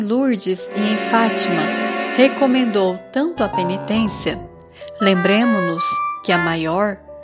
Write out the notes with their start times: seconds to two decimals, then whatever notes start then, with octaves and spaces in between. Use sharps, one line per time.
0.69 G3 A3 C#4 F4 F#4
3.37 A1 G#4
3.53 D2 C#3 A#5
3.94 G#1 C#2 C#6
4.31 G#1 F4
5.00 E5
5.14 G4
5.42 C#5
5.78 D6
6.30 F4